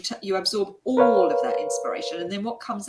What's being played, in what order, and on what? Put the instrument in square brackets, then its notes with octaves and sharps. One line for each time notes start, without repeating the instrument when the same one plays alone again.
[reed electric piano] A#4 B4 C#5 F5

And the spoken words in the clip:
t- you absorb all of that inspiration, and then what comes